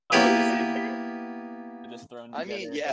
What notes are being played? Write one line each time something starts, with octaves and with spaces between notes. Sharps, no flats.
A#3 B3 E4 G4 B4